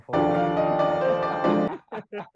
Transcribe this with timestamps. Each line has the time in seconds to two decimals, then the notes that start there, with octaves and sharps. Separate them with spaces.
0.13 D#2 D3 F3 D5
0.35 F5
0.57 D#5
0.79 D5
1.01 C5
1.23 D5
1.44 D3 F3 G#3 D5